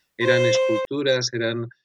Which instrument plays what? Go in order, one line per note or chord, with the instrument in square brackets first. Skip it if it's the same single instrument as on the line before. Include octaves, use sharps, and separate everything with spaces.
[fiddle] C5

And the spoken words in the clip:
eran esculturas, eran,